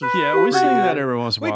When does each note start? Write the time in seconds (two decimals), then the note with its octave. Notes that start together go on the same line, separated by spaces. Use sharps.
0.02 B4
0.33 G4 F5
0.53 F#4
0.92 C5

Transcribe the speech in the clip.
is Yeah, we sing that every once in a while.